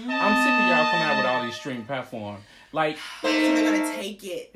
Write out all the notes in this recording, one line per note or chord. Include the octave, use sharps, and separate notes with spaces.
D#5 A5
A3 A#3 D#4 C5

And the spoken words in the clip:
I'm sick of y'all coming out with all these streaming platforms. Like So they're gonna take it.